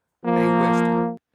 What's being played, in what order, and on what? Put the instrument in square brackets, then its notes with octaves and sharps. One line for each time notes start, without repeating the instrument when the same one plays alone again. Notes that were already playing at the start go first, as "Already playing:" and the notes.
[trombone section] F3 A#3